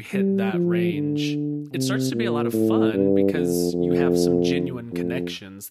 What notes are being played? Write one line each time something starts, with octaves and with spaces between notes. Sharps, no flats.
G3
F3
D3
C3
A#2
A2
G2
F2
F2
F2